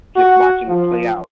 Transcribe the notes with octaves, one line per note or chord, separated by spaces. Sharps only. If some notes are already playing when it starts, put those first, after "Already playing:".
F#4
F3